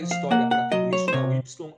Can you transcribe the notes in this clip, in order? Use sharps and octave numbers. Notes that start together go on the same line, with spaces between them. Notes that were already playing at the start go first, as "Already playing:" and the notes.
Already playing: F3
F5
A#3 F#5
F#5
F#3 D#5
C#5
C5
C3 C#5